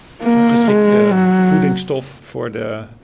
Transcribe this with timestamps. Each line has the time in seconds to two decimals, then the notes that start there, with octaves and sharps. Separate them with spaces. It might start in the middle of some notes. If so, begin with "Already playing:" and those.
0.23 A#3
0.68 G#3
1.12 F#3